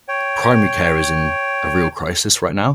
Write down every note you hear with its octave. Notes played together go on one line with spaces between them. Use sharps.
C#5 G5